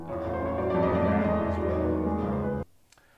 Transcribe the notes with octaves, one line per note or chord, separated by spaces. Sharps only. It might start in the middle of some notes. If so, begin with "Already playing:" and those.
Already playing: E2
F3 C#5
A1 C#5
C5
A1 C#5
F#3 D5
F2 D5
D#5
A3 D5
G#3 D#5
E2 D#5
E2 E5
F#3 D5
D#2 C#5
B4
D#2 A#4
G#3 G#4
C#2
C5
B4